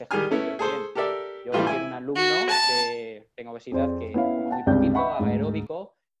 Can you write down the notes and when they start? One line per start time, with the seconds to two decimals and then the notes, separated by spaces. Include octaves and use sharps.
0.11 D#3 G3 G4 G#4 G#5 F6
0.31 A3 B3 C#4 E4
0.59 G#4 A4 C5
0.95 G4 A4 A#4 D5 E5
1.52 E3 G3 A3 F4 G4 B4
1.67 E4 G#5
2.16 F#4
2.50 A5
3.72 F2 G#4 C5 D5
4.14 B3 C#4 E4 E5 F5
4.51 F#5 G5 A5
4.67 C#2 G2 C3 D5 G5 G6
4.94 D#5 E5 F#5 B5 C#6
5.19 D2 G#2